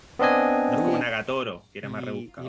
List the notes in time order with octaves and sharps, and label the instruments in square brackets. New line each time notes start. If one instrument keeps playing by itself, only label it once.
[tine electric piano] B3 C4 D4 D#5 G#5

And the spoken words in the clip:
No es como Nagatoro, que era más rebuscado.